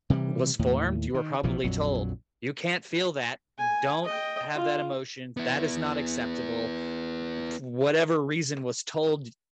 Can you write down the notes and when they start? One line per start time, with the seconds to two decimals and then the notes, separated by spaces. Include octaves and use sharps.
0.10 C3 E3 F3 G3
0.59 D#2 A2
1.14 D#3
1.43 A#1 B2 E3 F3
1.64 A#1 F2 F#3
3.58 G#5
4.04 D#5 G5
4.55 F4
5.37 B3 E4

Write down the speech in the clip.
was formed, you were probably told, you can't feel that. Don't have that emotion. That is not acceptable. Whatever reason was told